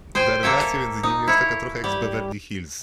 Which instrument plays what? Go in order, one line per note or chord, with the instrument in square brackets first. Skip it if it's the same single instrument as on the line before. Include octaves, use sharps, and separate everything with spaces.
[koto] C5 G5 G#5
A#3 A4 C#5 E5
D#4
E4 C#5
G3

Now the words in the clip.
ta relacja między nimi jest taka trochę jak z Beverly Hills.